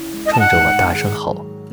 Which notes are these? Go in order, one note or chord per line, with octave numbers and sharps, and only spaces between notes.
D#5
A5
F#5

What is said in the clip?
冲着我大声吼，